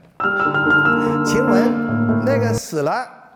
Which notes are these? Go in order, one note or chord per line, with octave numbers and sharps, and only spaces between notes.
E6
G3 F6
E6
D3
F6
D3 F6
A#3 E6
D3
D3
A#3
A#3
A2
A2
A#3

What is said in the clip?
晴雯那个死了，